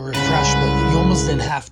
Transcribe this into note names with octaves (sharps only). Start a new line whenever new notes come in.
C2 G#2 C#3 B4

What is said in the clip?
refreshed, but you almost didn't have